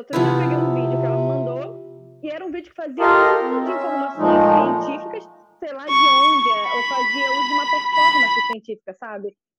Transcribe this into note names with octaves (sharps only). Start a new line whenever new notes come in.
C3 F3 B3 E4
F4 G4 A4 A#4 D#5 F5
C4
C#4 E5
A#2 F3 G#3 A3 D#4
C#6
B5
B5